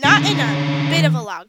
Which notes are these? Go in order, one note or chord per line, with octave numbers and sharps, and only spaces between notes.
D3 C#4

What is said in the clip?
not in a bit of a long